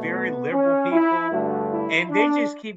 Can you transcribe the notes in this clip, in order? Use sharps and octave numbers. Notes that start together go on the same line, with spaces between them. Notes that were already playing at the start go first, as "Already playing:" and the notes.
Already playing: B2 A3
B3
C#4
E4
G2 D3 A3 F#4
E4
D4